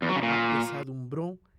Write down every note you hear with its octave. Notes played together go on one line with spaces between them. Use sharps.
E2
F#3
C#3
A#2